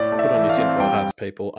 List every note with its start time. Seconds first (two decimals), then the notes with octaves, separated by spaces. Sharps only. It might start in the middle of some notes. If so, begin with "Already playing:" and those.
Already playing: A2 D5
0.12 A3
0.19 E5
0.35 E3
0.49 F5
0.57 C4
0.80 G2 G5